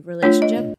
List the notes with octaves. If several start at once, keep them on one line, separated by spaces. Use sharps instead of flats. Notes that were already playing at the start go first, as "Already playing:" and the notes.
A3 D4 F4 C#5
D#5